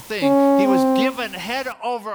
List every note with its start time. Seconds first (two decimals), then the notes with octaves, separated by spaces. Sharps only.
0.22 C#4
0.64 C4